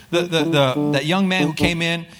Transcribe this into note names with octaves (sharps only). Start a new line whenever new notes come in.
F3
D3
E3
D3
D3
D3